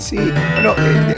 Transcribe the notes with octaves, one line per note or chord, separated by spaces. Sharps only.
D3
E2
E7
D#3
A3